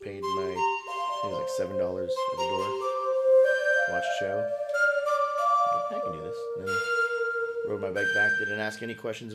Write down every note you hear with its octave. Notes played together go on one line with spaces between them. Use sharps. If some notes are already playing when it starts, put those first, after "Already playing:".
Already playing: G4
C6
A#5
F5 C6
D5
C5
C5 C6
G4 A#5
G4 C6
C5 D6
C5
D5 G6
F5
D5
F6
D6
F5 D6
D5
D5
A#4
F6
G6